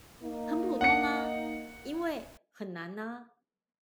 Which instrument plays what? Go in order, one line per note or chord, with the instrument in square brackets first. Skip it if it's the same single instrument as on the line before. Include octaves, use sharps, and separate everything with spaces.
[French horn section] A#3 D#4
[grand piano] F#5 C#7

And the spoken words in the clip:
很普通啊，因为很难啊，